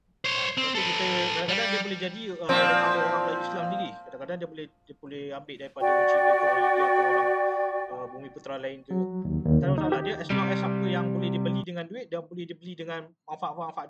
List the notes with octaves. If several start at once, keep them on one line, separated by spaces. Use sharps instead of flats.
C5 C#5
C4
A4 B4
G3
A#2 F3 C4
F#4 D5 G5 C#6
F#3
D#2
D#2
C#3
D#4
G4
C3 G3